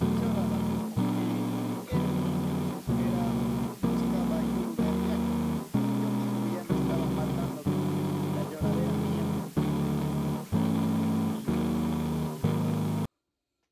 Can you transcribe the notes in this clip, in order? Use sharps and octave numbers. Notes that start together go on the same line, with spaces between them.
E2 B2 F#3 A3
A#2 F#3 B3 D4
F2 D3 F#3 B3
C#2 B2 F#3 A#3
C2 C3 F3 A#3
D#2 D#3 F#3 A#3
B2 G#3 C#4
C#2 C3 D#3 F#3
G2 D3 F#3
F2 C#3 E3 G#3
D#2 D3 F#3 A3
G2 E3 A3 C#4
D#2 D#3 F#3 A#3
G#2 D#3 F#3 A#3